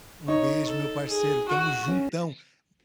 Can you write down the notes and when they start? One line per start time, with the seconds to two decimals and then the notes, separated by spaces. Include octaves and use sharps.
0.27 D#4 C#5
0.67 A4
1.08 G#4
1.48 F#4
1.88 C#4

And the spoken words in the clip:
Um beijo, meu parceiro. Tamo juntão.